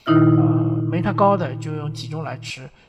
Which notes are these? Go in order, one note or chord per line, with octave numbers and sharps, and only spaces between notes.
A#2 D#3 D#4 E4 E5 F6